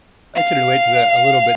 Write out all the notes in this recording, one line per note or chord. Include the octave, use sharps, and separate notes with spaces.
F5